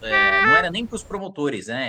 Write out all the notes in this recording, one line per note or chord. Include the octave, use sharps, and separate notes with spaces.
G4
G4
A4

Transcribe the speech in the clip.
É, não era nem para os promotores, né?